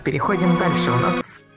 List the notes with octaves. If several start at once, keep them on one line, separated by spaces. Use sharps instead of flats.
F3 B3 C#6
C#6
D#6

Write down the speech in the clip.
переходим дальше. У нас